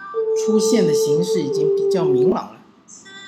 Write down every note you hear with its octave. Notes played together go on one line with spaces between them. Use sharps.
A4
G4
F#4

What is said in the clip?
出现的形式已经比较明朗了。